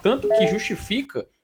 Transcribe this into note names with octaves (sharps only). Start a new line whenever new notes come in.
G#4
E5
A4
G5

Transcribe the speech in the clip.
Tanto que justifica